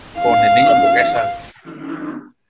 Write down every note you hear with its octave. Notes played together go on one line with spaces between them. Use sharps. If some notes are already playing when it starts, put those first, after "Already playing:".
F5